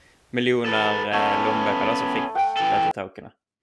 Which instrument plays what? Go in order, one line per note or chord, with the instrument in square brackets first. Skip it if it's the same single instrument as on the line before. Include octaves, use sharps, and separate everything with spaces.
[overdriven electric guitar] A4 B4
[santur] A3 [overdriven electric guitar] B3 C#4
[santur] F#5 G5
[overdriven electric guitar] E3 A4